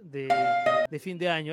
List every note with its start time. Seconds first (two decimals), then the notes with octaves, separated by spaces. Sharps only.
0.30 F5
0.66 D#5